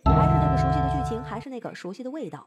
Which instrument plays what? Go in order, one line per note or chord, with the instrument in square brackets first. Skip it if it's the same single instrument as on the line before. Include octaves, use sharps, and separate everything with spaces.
[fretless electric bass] C2 F#2 D#3 [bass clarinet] D3 [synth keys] E5 A5 E6